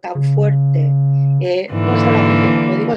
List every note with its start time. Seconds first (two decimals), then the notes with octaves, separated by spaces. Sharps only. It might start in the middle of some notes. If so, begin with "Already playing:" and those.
0.15 C#3
1.72 G#2 D3 E3 A#3